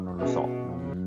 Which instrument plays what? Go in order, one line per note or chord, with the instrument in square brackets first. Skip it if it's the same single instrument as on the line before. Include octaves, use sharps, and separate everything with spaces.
[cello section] B2 [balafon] C#4 G#4 B4 E5
[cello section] C#3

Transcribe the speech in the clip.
non lo so, non,